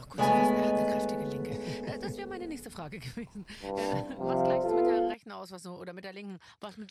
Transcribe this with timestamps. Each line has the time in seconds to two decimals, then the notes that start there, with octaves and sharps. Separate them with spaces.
0.18 D#2 G#3 A3 B3 G#5
3.62 C2 G2
4.18 C3 F3 G3 F5
4.63 B3 F4 A4